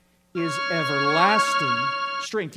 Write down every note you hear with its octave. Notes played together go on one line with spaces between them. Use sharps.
C#5 F6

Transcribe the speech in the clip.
is everlasting strength.